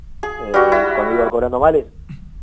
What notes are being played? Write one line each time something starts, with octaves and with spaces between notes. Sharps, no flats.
G#4
G3 F#4
E4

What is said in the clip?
Eh, cuando digo cobrando mal es